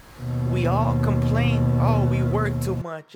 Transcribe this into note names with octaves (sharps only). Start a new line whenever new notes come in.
D#2 B2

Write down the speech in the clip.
We all complain, oh, we work too much,